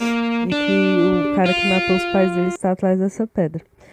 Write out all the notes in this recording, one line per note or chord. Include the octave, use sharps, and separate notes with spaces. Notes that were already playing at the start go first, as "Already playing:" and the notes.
Already playing: A#3
D4
F4